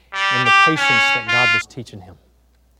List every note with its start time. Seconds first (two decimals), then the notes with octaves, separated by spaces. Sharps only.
0.13 G3
0.45 G4
0.77 C#4
1.28 F4